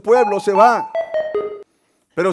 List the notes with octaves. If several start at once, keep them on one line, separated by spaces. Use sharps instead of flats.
G#5
A5
E5
D#5
G#4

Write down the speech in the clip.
pueblo, se va. Pero